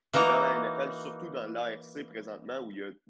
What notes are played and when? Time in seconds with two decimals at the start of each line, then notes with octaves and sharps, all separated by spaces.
0.13 E3 A#3 D#4 F#4 A#5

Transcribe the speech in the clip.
Et dans la NFL, surtout dans l'AFC présentement, où il y a